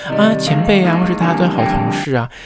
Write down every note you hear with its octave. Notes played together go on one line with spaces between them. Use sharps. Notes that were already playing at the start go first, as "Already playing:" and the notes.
Already playing: D5
C3 D#3 G3 D#5
D#2 D#3 G#3 D#4 F5
D#2 D#3 G#3 D#4
F2 D3 G3 A#3 G#5
F2 D3 G3 A#3 G5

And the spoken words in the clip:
啊前辈啊，或是大家都好同事啊。